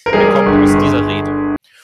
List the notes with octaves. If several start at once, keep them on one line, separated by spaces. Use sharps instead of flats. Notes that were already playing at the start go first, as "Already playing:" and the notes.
A#4
G3 G#4
G1
G1